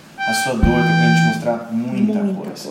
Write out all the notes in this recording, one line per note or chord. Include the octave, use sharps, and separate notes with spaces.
G5
E3 G5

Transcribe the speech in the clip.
a sua dor está querendo te mostrar muita, muita coisa.